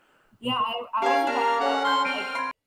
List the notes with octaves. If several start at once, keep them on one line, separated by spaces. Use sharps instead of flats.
C#4 G4 A#4 F5 G#5
D4 A#4 F6
C#4 A4 C#5 F#5
C6 F6 G6
C4 F6 D7 D#7
B5 C6 G#6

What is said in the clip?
Yeah, I, I was about like